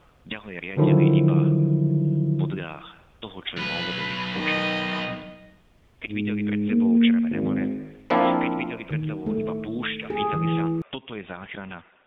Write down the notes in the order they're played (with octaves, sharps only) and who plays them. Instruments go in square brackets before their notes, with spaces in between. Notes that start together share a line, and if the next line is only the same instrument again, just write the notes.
[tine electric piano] D3 D#3 F3 F#3 E4
[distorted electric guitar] B1 B4
[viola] D#3 D#5
[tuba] G#2
A#3
G#1
[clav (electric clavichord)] F3 A#3 C4 D4 E4 F4
[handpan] D#3
A3
G#4
E3